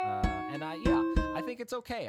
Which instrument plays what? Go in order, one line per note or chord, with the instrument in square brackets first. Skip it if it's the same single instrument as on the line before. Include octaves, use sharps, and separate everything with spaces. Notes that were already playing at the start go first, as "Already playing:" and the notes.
Already playing: [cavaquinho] F#4
[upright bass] D#4 [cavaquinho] C#5
[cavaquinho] C#5
[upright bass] E4 [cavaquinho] C5
[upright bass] D#4 [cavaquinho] C5